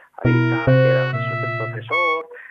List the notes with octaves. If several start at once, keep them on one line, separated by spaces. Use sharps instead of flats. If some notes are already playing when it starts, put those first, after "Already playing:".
B2 E4 A#4
C3 F#4 C5
A#2 E5
C#6